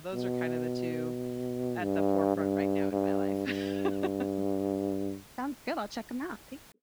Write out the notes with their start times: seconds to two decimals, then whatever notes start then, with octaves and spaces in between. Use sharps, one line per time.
0.14 B2
1.81 G2
2.36 G2
2.92 G2
3.47 G2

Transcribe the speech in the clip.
those are kind of the two at the forefront right now in my life. Sounds good. I'll check them out. Thank you.